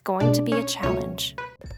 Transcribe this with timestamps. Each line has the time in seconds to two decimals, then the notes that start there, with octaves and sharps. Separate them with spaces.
0.20 B1 B2 G#3 D4 D5
0.52 C#4 C#5
0.83 C#2 B2 F#3 A3 C#4 C#5
1.38 B4